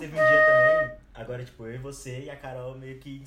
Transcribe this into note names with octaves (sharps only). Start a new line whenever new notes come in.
D#5